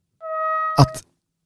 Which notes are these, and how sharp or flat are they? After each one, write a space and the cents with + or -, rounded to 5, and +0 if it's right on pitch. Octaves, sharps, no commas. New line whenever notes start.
D#5 +30